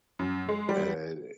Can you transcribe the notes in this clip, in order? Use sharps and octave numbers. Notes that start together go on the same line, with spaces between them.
F#2
G#3
G3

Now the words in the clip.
E,